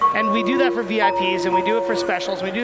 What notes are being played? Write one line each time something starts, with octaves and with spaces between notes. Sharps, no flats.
A#4 C#6
C#5
F4
F4
A#4
C#5
C#5 A#5
F4
F4
C#5 A#5
C#5
F4
G#4
C#5
C#4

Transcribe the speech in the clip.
And we do that for VIPs and we do it for specials and we do